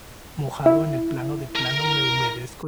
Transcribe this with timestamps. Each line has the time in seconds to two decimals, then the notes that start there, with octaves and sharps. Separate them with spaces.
0.66 E4
1.56 A#4 A#5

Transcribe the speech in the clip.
mojado en el plano de plano, me humedezco